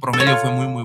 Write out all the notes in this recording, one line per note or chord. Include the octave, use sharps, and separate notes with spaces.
A4
C#5
F4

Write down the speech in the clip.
promedio fue muy, muy